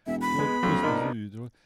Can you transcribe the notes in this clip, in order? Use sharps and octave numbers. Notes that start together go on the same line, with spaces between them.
E1 E5
B5
G#3 B3
A#1 F2 F#3
C2 B3 D4 D#4 A#4